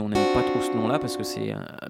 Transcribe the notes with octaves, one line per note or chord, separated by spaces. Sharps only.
C4 D4 F4 F#4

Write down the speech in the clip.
On n'aime pas trop ce nom-là parce que c'est un,